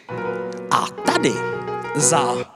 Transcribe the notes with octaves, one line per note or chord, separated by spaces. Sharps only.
A#2 F#3 B4
A#4
B3 B4
G#4
B2 F#3 A#4
A#4
A#4
G#4
G#4
A#4
B2 F#3 B3 B4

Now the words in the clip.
A tady za